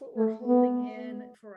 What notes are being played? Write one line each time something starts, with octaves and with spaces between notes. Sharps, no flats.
A3
B3